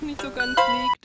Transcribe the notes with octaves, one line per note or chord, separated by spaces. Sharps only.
G3
F#6
C5 F5 B5